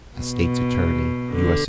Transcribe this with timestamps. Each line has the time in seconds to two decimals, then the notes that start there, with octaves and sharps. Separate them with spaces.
0.17 B2
1.33 D3